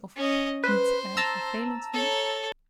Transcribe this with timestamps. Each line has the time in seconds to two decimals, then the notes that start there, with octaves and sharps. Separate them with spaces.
0.16 C#4 D#5
0.64 B4 C5
1.17 A5 A#5 E6
1.93 A4 C#5